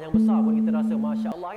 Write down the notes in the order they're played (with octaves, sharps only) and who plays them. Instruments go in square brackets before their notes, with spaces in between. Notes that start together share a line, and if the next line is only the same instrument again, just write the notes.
[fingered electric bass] A3